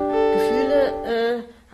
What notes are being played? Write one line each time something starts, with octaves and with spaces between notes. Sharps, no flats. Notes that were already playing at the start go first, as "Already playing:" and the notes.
Already playing: D4 G4
A4